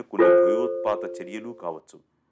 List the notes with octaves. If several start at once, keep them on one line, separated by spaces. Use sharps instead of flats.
F4 A4 C5